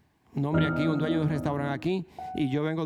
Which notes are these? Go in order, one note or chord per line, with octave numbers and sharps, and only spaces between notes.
E2 G#2 D#3 D4 D#4 F6
F#5